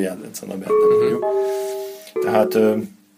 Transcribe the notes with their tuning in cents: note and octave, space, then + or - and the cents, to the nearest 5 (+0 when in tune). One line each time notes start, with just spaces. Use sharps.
G#4 +45 C#6 +0
G4 +0 D#5 +30 G#5 +15
F#4 +0 A4 +10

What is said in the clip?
játszana benne uh-huh. mondjuk. Tehát